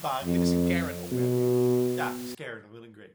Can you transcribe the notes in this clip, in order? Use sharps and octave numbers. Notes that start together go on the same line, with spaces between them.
F2
B2